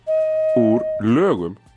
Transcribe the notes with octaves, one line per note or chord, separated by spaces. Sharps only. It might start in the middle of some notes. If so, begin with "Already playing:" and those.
D#5